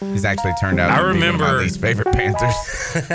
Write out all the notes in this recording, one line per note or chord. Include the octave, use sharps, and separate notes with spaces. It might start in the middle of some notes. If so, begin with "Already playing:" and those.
G3
F5 A#5
D3 E3 G3 C4
C#3 F3 G3
F#4 G5
D#5 G#5 B5